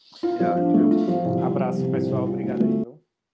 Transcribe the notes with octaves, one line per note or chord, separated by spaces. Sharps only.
F4
F3
D4
A3
F4
F3
C2
C2
F3
C3
C2
C2
F4
D2
A3